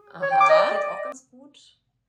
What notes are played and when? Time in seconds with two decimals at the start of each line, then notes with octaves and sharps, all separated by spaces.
0.22 C#5
0.31 G5
0.40 D6
0.49 D#5
0.59 D5